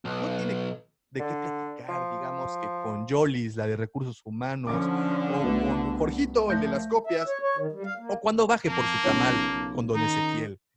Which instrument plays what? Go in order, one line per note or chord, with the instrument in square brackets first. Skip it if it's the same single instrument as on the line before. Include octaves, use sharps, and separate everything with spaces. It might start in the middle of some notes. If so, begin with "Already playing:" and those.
[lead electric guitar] B1
[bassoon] D3
F3
[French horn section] D3 [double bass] F3 C#4 [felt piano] D6
[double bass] C2 [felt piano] A3 B3 F#4
[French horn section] A#2 F3 [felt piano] A3 G6 A#6
[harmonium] E5
C#5
C#5
D#3
G3
F5
A#3
[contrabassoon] F2 [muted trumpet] A#3 [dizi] A5
[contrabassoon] B1 [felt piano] C#3 F4 C#5
[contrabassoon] B1
[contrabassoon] D#3 [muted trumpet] D#4 [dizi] A#5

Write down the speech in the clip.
no tiene de qué platicar, digamos que con Jolis, la de recursos humanos, o con Jorgito, el de las copias, o cuando baje por su tamal con don Ezequiel